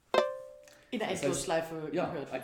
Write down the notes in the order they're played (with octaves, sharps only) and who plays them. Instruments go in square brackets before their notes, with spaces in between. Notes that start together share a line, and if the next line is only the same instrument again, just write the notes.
[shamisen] C5 D5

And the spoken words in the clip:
In der Das heißt, Endlosschleife Ja, gehört.